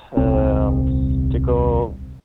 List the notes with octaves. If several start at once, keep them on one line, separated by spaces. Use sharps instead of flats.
D#1 C2 C4